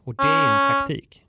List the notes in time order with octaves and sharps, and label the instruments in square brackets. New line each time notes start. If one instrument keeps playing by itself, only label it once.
[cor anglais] C#4